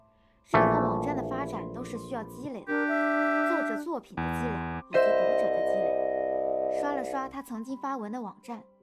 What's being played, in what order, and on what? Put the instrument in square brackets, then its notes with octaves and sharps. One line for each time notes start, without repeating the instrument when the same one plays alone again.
[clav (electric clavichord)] A#1 E3 A3
[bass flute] D4 [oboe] G4 [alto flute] A#4
[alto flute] E5
[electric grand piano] E2
[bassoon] C2 [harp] C5 E5 [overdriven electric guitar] D#5